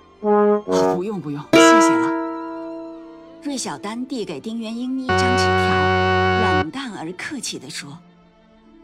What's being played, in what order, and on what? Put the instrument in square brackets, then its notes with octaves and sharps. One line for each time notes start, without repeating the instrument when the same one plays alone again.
[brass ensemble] G#3
F#2
[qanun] E4 A#4 B5
[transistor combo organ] F#2 F#4 C#5